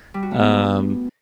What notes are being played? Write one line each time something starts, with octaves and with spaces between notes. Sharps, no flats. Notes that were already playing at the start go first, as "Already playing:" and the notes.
G3
F#4
A3
B3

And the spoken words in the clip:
um,